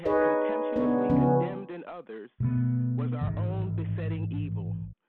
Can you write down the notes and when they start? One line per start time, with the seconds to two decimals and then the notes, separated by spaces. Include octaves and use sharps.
0.05 D#4 G#4 B4 C#5 D#5
0.76 B3 D4 C#5
1.09 C#3 F3 B3 C#4
2.40 B2 A3 B3
3.21 A1 G#2 D#3